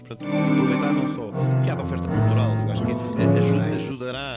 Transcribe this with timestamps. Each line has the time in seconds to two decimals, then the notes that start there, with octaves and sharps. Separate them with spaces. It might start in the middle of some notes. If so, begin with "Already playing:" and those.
0.18 D#3 G3 C4 D4 D6 C#7
1.31 C3 D#3 F3
1.71 F2
2.08 A#1 A2 D#3
2.72 F2 B2 A3
3.15 A2 D3 E3 F3 G#3 C#4
3.59 D#3